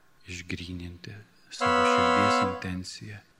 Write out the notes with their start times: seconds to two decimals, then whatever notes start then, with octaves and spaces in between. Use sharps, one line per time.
1.61 B3 C#5 F5 B5 C6 E6